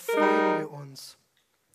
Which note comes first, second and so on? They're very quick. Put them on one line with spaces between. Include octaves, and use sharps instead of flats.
A#4 G#3 D#4 G3